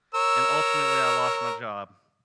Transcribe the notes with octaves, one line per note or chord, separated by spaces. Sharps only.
A#4 C#5 E6